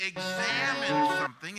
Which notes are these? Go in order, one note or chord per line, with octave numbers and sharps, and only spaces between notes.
F#3
A#3
C#3
C#4
D3
F#4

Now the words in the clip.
examined something,